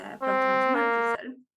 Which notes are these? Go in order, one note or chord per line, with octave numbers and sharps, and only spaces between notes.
C4
A#3